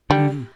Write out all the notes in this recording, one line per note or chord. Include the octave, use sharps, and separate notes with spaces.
D3 G3